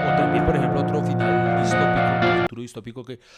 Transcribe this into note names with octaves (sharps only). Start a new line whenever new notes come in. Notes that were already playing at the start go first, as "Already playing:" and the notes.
Already playing: D3 F3 D5 D#5 F5 F#5
D3 F3
A#2 F3
A#2 F3 D#5 F#5
D5 F5
A#2 F3 D#5 F#5
D5 F5
A#2 F3 D5 F5